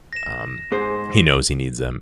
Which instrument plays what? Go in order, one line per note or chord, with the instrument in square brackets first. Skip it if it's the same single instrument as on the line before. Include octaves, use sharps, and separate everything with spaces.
[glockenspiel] A#6 E7
[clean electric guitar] G#2 [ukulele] G#4 C5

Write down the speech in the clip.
um he knows he needs them.